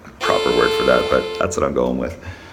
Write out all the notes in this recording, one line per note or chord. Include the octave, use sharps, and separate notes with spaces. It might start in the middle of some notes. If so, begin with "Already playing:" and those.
F4 A4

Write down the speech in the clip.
proper word for that, but that's what I'm going with.